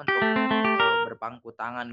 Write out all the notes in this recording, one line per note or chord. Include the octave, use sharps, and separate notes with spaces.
G4
A3
C4
A3
G4
A#4